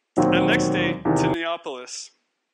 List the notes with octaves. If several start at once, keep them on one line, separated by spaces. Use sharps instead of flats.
E1 D#2 D#3 F#3 C4
E2 C3 D#3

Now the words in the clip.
next day to Neapolis.